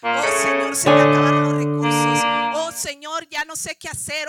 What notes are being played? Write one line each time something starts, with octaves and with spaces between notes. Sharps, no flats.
A#2 A#3
C#3 A3 C#4
D3 A3 D4 C#5 D#5 G#5
A#3 D4